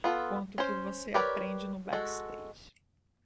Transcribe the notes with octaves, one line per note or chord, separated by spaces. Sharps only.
B3 F4 A4
C#4 C5
G4 A#4 B4 C#5 D5
G#3 F#4 A4